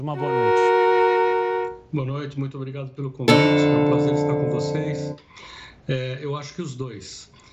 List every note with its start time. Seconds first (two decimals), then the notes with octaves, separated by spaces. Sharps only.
0.20 F#4 A#4
3.28 F2 D3 A4